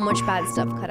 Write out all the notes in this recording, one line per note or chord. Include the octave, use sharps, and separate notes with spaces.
C6
A#2 C#6
C#6
A#2